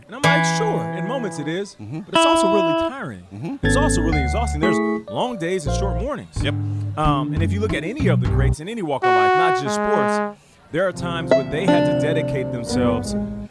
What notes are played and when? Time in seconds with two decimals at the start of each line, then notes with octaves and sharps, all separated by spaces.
0.24 E3
2.15 E4
3.63 G#1 B3 C#4 A4 G#6 A6
4.12 D2 F#5 C7
4.63 A3 E4 G#4 C#6 B6
5.08 D5
5.66 A#1 C5 F5
6.36 G#2 D3
7.05 D3 D#3
7.36 F#2 G#3
7.69 D#4 E4
8.00 B2 F#3
8.25 B1 G2
9.03 F#4
9.66 G#3
10.92 D2 C3 F3
11.31 E5
11.68 D4
12.65 F#1 C2 B3
13.07 A1 G#3